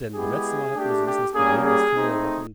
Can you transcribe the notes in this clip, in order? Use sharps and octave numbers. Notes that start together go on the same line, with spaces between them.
G#3 B3 E4 G4 G#4
A3 D4 G4
G4
G3 A#3 C#4 G#4
G#4
A3 C4 D#4